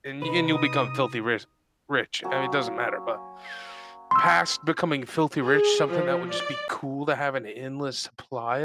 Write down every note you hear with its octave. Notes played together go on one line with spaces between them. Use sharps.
C3 D#4 B4
D#6
F#3 A#3 C#4
C6 E6
G#4
F3
D5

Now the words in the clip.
and and you'll become filthy rich. Rich. I mean, it doesn't matter. But past becoming filthy rich, something that would just be cool to have an endless supply